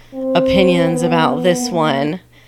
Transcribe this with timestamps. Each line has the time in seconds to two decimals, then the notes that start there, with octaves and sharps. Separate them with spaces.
0.13 C4
0.87 B3
1.61 A#3